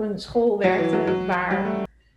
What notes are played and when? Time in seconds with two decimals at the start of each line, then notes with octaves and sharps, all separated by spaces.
0.64 F#3
0.78 E3
0.93 F#3
1.07 F#3
1.50 G3
1.65 A3